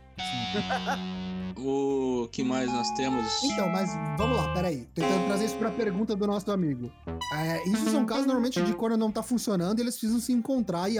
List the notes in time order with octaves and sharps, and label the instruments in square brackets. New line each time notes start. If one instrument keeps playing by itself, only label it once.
[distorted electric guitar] F#2 F#5
[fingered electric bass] A3 [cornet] F#4
[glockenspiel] G#5
[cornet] A4
[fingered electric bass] G#3 [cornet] E5 [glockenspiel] C7 D7
[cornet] A3
[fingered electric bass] D#2 D#3 [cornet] C5 [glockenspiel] D6 E7 F#7
[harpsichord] C#3 C4
[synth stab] E2
B5
A3
A3
C#4
F3